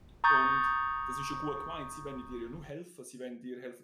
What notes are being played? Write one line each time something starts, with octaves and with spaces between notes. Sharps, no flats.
A#5 C#6 D#6 G6 A6